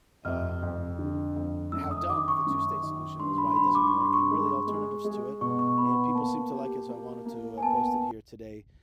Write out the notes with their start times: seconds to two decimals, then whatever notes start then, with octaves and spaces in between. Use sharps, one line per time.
0.25 F2 F6
0.62 F2
0.99 D3
1.36 F2
1.72 F#2 E6
1.91 D#6
2.09 D#3 D6
2.28 C#6
2.46 F#2
2.83 D#3
3.20 G2 C6
3.38 B5
3.51 C6
3.56 G2 B5
3.75 D6
3.87 C#6
3.94 G2
4.00 C6
4.13 C#6
4.31 G#3
4.67 G#3
5.04 G#3
5.41 B2 C#6
5.59 C#6
5.78 B3 B5
6.15 A#3 A5
6.52 G4
6.89 A#3
7.26 A#3
7.58 G#5
7.63 B3 A5